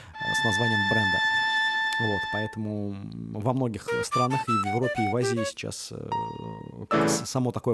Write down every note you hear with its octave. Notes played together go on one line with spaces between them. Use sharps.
A5 A6
A#4
D6
A5
E6
F#5
D5
F#5
G4
C#5
A#5
C2 C#3 E3 A3 D5 E6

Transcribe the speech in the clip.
э, с названием бренда. Вот, поэтому во многих странах и в Европе, и в Азии сейчас э, само такое